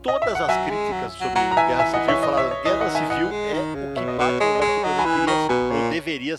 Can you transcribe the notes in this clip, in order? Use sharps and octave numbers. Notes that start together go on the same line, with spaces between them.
D#5
E5
F#5
F#3 E5 G#5
G#3
F#3
F#3
F#3 F#5 A#5
A#5
E3 E5 G#5
E5 G#5
D#5 F#5
C#5 E5
D#5
C#5 E5
C#5
E3 D#5
D#5 F#5
D#3
E5 G#5
E3 D#5 F#5
G#3
D#3
C#3
B2 C#5 E5
D#5
B2
C#5
G#3 D#5
D#5
G#3
C#5
F#3 D#5
G#5 B5
E3
G#5 B5
D#3 A#5 C#6
B2 G#5 B5
A#2 C#5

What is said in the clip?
todas as críticas sobre o Guerra Civil falaram Guerra Civil é o que Batman vs Superman queria ser, ou deveria